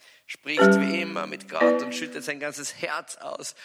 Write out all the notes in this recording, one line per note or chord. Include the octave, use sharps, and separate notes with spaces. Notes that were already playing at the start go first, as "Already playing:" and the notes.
G3 C#4 G4 B4
B3 E4 B4 D5